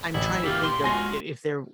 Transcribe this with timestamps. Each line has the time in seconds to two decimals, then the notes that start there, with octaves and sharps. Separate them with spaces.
0.14 A1 E4
0.44 E3 A#3 F4 G4
0.61 A#2 C6
0.84 G#3 F4 F#4 G#5 C6 A#6